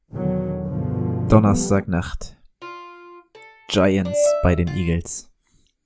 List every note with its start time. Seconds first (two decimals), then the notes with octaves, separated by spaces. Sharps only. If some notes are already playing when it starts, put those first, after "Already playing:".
0.12 E2 B2 D3 D#3 F#3
0.65 C#2 G2 B2 D3 F3
1.45 F3 G3 A3 B3
2.62 F4
3.35 A4
4.05 D4
4.25 E5
4.67 F4